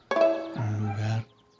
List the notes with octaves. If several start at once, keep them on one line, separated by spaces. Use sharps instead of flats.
E4 C#5 E5